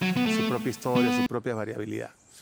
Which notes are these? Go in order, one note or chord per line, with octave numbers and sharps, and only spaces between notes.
F#3
B3
A3
B3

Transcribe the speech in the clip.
su propia historia, su propia variabilidad.